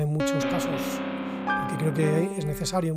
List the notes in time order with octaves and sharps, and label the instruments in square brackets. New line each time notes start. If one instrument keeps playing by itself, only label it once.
[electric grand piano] C#4
[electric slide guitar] B2 C4
G2 C4
[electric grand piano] G#5 D6 G6
G3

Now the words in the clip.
en muchos casos, porque creo que es necesario en